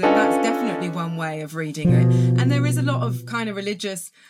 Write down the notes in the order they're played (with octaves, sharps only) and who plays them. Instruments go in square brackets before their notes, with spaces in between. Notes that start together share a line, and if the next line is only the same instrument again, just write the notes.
[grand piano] C#4 D4 F4 A4 B4 D#5
[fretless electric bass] B2 F3